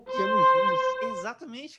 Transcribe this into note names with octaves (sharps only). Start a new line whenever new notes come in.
C5